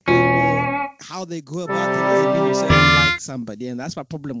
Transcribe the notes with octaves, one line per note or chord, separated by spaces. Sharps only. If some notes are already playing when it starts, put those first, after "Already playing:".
E1 C#4 F4 F#4
C3 G3 A4
E2 D3 F4 D5